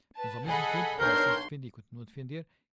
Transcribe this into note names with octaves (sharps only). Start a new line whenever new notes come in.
B4 A5
G#4 A4 D#5 F#5 G#5 B5
B1 D4 A#4 C#5 C6 G6